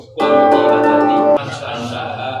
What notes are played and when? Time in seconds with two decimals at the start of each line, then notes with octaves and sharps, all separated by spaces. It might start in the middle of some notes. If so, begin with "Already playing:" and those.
0.20 A2 A3 D4 G4
0.51 A2 F3 D4 G4
0.69 A4
0.83 F3 D4 A4
1.01 G4
1.16 D3 A3 D4